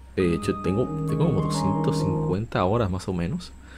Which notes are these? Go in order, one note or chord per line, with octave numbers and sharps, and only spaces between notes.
G#3 D#6
G2
C#4
D#3
G#3 C#6
C#6
G2
C6
C#4 A#5
D#3
F3